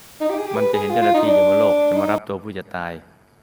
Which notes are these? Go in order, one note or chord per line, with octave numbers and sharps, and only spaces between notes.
D#4
G4
G#4
G4
B4
G#4
F4
F4
D#4
D4
D#4